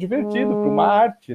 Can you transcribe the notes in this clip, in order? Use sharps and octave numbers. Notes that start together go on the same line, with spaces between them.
G#3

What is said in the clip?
divertido, para uma arte,